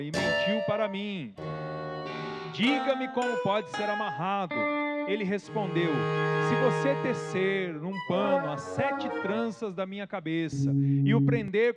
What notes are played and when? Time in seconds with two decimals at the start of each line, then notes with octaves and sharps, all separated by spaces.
0.14 D5 E5 G5 A#5
1.37 D#2 D3 D#3 F#4
2.06 G4 D#5
2.63 A#3 C4
3.22 B4
3.74 G#4
4.51 D4
5.48 D#3 G#4
7.92 B5
8.06 C3
8.22 C#4
8.40 A3
8.59 F#2
8.76 C#4
8.95 G#2
9.09 A#4
9.21 A#2
10.52 C#3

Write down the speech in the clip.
e mentiu para mim. Diga-me como pode ser amarrado. Ele respondeu: Se você tecer num pano as sete tranças da minha cabeça e o prender